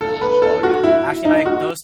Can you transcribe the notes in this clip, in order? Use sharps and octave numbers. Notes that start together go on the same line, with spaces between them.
A4
B4
A4
F#4
E4
D#4
F#4